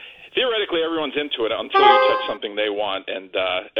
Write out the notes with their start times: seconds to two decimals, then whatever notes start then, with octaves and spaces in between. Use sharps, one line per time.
1.75 G4
1.82 G#4
1.89 C5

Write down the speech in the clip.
theoretically everyone's into it until you touch something they want and uh